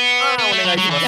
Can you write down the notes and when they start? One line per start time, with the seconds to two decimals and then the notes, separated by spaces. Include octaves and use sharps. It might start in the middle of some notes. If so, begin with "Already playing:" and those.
Already playing: B3
0.39 B3
0.52 A3
0.64 F#3
0.77 F#3
0.90 E3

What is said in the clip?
ああ、お願いします。